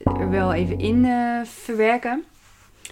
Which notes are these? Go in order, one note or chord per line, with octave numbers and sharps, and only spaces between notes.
F#1 F#2 B3 C#4